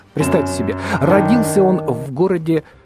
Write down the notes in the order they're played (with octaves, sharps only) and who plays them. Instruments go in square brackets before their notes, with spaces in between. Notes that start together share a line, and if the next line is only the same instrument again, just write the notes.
[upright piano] F#2 E7
[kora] D#3 D4